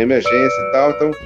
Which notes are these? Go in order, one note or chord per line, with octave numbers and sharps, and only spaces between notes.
B4 D5 E6 C#7 D7